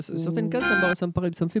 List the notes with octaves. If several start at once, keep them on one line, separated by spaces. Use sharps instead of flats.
E3
C#2 F4 G5